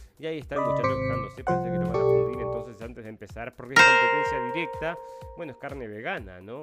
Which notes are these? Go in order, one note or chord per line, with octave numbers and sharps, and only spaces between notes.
C#3 D5 D#5 B5
G#1 C3 C5 D6 B6 C#7
C2 F3 C5 F#5
B1 G4 A4 D5 C#6
A#4 C5